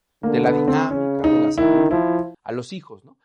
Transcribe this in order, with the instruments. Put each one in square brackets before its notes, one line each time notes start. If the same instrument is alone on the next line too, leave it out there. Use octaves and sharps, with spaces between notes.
[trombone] D3 [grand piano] A#3
[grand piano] B3
C4
[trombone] C#3 [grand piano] C#4
[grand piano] D#4
[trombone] D#3 [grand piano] E4
[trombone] F3 [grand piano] E4